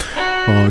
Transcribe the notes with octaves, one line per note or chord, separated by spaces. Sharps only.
F#4